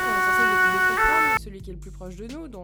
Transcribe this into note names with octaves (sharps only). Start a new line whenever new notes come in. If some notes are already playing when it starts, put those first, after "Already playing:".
Already playing: F#4
A4